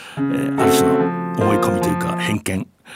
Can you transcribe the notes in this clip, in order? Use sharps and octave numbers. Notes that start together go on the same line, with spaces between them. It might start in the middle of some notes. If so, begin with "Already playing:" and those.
C#3
A3 C4 F#4 A4
F3
A#3 F4 C5
F3